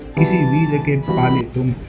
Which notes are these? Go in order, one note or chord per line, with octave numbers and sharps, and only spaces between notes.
E3 G3 B3 F#4 A5
E3 G3 B3 F#4 B5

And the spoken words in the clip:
किसी वीर के पाले तुम।